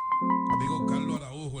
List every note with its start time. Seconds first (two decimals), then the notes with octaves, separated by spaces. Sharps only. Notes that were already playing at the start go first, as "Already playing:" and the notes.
Already playing: C6
0.12 C6
0.21 F#3 A3 C4
0.30 B5
0.50 A#2 B5
0.80 F#3 A3 C4